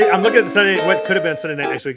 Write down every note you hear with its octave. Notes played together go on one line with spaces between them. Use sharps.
G#4 C5 F5 F#5
C#4 E4 C5 C#5
A4 A#4 C5 D#5
D#5
E4 G4 A#4 G#5